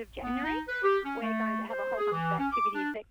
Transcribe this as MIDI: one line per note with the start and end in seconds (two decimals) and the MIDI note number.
0.23 0.41 59
0.43 0.59 63
0.68 0.80 71
0.83 0.98 67
1.04 1.20 61
1.22 1.62 57
1.70 1.95 72
1.97 2.12 68
2.12 2.36 52
2.38 2.48 61
2.52 2.67 86
2.73 2.88 62